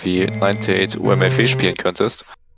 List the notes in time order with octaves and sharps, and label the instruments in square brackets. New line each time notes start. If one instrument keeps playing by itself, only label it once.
[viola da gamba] A2 G#3 [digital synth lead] C7
[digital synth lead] C3 [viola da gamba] G4 C5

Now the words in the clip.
wie 98 UMFE spielen könntest.